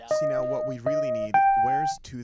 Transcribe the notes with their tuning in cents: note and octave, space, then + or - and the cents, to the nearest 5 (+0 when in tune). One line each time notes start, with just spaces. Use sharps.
D#5 -15
D#5 +10
G5 +5